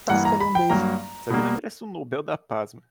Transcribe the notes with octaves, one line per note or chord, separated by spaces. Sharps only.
G2 E3 A#3 F#5
A#5
B5
G5
G2 F#3 A#3 A#5
B2 G3 A#3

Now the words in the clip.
Tasca-lhe um beijo. Essa mina merece um Nobel da Paz, mano.